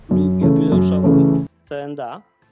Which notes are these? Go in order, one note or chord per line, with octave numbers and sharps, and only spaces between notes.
F#2
C#3 E3 A3 C#4
F#2
C#3 E3 A3 C#4